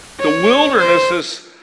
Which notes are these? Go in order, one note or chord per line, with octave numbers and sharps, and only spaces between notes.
C#5
C5